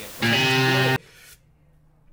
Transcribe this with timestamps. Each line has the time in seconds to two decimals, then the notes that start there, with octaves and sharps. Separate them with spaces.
0.22 A#2
0.33 C3